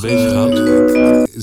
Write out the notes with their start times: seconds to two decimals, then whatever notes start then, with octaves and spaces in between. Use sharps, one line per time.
0.08 B3 C#5
0.52 D#4 F#4
0.66 B4
0.95 B3 D#5